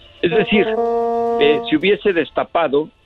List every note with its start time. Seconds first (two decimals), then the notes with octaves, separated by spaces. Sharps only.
0.31 A#3
0.54 A#3
0.65 A3
0.77 A#3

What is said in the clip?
Es decir, eh, si hubiese destapado